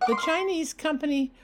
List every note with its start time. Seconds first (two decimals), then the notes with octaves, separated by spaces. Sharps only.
0.01 F#5
0.07 D6
0.12 C6
0.18 F6
0.23 C6